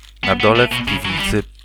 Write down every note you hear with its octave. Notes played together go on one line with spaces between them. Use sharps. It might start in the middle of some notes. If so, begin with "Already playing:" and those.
B3
B3
A3
B2
C#3
F#3
E3
G3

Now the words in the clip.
Na dole w piwnicy